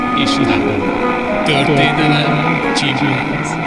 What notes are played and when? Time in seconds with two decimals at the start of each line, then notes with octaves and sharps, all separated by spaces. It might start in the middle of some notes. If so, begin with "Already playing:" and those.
Already playing: B3 C#4
0.20 C#4
0.40 F4
0.60 G#4
0.80 B4
1.00 B3 B4
1.27 G#3 D#5
1.54 G#3 F5
1.76 F5
1.81 A#3 F#5
1.95 B3
2.02 F#5
2.08 A#3
2.22 B3 F5
2.42 B4
2.62 C#4 A#4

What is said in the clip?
Isten. Történelem, csimpánz,